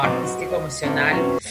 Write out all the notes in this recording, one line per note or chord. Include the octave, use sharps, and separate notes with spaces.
G#2 B2 F#3 C4 D#5 D6
F#4
D#5
A1 A3 C4 D4 A4 A#4
B2 E3 F#3 C4 C#4